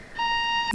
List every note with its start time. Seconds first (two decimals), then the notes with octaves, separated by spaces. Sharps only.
0.17 A#5